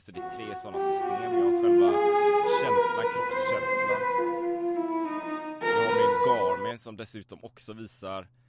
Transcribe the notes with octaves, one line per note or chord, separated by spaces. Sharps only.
F#4
G4
F#4
F4
F4
G#4
B4
A#4
B4
C5
C5
B4
F4
E4
D#4
A#4
B4